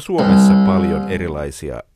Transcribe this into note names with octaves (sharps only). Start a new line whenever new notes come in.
C2